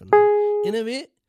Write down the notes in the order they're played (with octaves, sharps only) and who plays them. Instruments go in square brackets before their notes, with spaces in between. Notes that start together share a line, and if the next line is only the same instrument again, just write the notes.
[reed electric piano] G#4